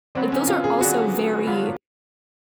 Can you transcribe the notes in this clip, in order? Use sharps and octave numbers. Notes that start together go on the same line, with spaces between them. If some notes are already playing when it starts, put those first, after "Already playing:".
D3 F#3 B3 C4
C#4
F4
G#4
D3 F#3 B3 F#4
D3 F#3 B3 F4